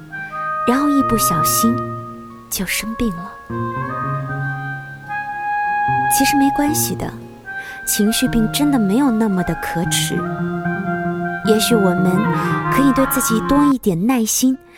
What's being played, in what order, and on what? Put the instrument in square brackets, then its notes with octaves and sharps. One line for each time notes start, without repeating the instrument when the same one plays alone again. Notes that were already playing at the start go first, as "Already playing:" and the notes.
Already playing: [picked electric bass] D#3
[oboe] G5
D#5
[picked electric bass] A#2
C3
C3
A#2
A#2
[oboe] C#5
[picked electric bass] A#2 [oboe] C5
[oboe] C5
[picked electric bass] C3 [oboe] C#5
[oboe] D#5
[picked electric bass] C#3
[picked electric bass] C#3 [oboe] G5
[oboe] G#5
G#5
[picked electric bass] C3
A#2
[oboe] G5
G5
F5
[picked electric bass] D#3
[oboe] F5
F5
G5
G#5
[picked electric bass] D#3 [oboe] G5
[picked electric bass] F3
[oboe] D#5
F5
[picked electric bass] F3
[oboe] F5
[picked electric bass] F3 [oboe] G5
[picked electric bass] G3
[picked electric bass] F3 [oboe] F5
[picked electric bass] F3 [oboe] F5
[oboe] G5
[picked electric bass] G3 [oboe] F5
[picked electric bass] F3
D#3
F3
[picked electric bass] D#3 [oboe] C5
[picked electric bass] F3 [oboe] A#4
[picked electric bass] D#3 [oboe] G#4
[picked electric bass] F3 [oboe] G4
[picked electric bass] D#3
[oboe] F4
C4
D#4
C#4
[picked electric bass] F3
[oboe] C4
[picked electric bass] D#3